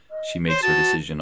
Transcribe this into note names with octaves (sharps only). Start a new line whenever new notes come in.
D#5
C5 C#5
F#4 A5